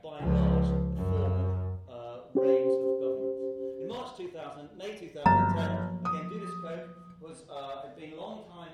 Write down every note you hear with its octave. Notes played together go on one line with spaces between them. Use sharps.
C#2 F3
F#2
C#4 G4 C5
G1 F3 F#3 A#3 A#5 A6
D#6